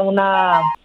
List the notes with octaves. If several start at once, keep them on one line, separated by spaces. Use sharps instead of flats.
G#5 A#5
A#5 C6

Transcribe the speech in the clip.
una